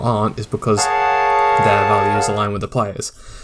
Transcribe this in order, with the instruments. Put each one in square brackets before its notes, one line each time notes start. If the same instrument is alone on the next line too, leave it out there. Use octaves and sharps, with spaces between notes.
[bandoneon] G#4 A#4 C#5 F5 F#5 A5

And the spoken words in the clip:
aren't is because their values align with the players.